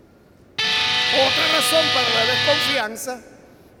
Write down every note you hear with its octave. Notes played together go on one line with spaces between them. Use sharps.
B3 A4